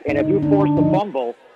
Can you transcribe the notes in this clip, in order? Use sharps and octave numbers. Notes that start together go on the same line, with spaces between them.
D3 D#4
D3
D4
D3
F3 D#4